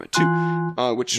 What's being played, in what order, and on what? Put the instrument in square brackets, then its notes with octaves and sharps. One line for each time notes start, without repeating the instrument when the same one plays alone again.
[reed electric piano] E3 F4 G#5 C6 F#6